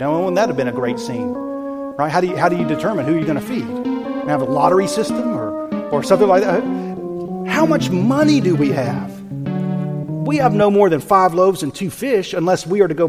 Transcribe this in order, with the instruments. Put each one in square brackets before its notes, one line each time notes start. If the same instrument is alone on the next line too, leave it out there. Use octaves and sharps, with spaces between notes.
[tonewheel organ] C#4
C4
B3
B3
B3
A3
A#3
B3
C#4
D#4
[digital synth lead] A#3 [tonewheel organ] D#4
[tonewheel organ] D#4
[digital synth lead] G#3
G#3
A3
A#3
[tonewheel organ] B3
[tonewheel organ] A#3 [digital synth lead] C4
[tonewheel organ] C#4
C4
C4
D4
[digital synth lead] A#3 [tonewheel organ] D#4
[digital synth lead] G#3 [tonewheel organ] D4
[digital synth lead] A#3
[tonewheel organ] C4
[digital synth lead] B3
[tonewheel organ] B3 [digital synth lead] C4
[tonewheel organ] F#3
F3
F#3
[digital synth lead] A3
[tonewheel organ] E3 [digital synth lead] A#3
[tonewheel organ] C3 [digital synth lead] A3
[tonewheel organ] C#3
[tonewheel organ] C#3 [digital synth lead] G#3
[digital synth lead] G#3
A3
G#3
[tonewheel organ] C#3 [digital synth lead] G3
[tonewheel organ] C#3
[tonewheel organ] D3 [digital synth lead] F#3
[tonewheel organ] D#3
D#3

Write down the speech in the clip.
And that would have been a great scene, right? How do you, how do you determine who you're going to feed? And have a lottery system or, or something like that? How much money do we have? we have no more than five loaves and two fish unless we are to go